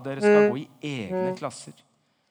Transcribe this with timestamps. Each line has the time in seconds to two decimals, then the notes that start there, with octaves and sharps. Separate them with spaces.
0.21 G#3
1.05 F#3